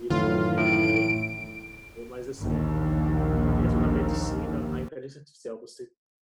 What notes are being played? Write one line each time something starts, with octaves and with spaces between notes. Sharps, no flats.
F#2 A2 D#3 E3 F4
A2 E4 D7
A#1 D#2